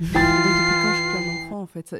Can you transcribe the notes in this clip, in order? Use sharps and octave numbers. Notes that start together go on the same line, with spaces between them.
E3 F4 G5 A6 C7